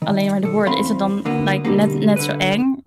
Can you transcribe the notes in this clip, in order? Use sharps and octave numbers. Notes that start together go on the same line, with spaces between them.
D#3
B1 A4
E2 C4 F5 B5 C6
D2 D3 A#3 B3
B2 D3 G3 A#3
D3 B4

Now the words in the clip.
alleen maar de woorden, is het dan like, net, net zo eng?